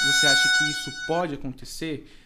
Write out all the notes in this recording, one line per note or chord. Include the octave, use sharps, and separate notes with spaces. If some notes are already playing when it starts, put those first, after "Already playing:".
Already playing: F#5